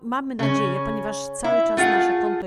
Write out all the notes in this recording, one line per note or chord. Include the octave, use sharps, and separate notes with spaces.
C#3 C#4
E4
A3 F4 G#4 F#5